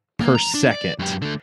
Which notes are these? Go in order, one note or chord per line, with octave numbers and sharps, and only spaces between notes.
A#3
A#5
D4
D5
F#2 G4
D3 A3